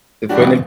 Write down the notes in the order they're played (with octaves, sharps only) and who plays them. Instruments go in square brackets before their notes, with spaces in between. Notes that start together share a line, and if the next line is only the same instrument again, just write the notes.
[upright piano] G3 D4 F#4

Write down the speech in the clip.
Se fue en Ah, el sí.